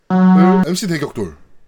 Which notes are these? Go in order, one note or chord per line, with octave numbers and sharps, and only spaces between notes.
F#3